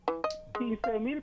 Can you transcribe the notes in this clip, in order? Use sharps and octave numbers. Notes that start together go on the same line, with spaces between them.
E3
D#5
G#3
F5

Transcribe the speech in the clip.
15 mil